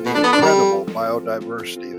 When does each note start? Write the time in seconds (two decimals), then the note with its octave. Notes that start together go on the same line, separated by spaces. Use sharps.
0.05 B2
0.14 D4
0.23 B3
0.32 D4
0.41 G3